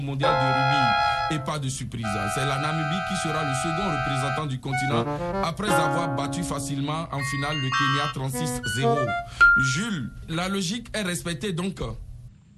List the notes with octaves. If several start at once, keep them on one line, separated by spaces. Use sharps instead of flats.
C5 E5 F5 G#5 A5 E6
E5 F#5 G5 D#6 F6 G6
F#5
A#2
D3
F3
G3
C#4 D#4 F4
C#6 A#6 C7
F7
C#6 D6 E6 G6 A#6 G7
F#7
B3
F#6
A#3
D5
F5
F6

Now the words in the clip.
mondial de rugby. Et pas de surprise, c'est la Namibie qui sera le second représentant du continent après avoir battu facilement en finale le Kenya 36-0. Jules, la logique est respectée donc